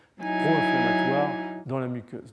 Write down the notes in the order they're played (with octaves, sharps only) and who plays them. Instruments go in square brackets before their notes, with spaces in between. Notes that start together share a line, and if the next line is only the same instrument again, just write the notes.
[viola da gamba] F#3 D#4 E4 [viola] G#5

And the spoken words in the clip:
pro-inflammatoires dans la muqueuse.